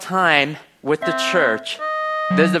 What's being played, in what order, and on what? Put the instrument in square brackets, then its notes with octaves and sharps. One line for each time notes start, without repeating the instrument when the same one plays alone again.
[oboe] C4 [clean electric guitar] E5
[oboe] D#5
[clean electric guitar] F#3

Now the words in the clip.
time with the church, there's a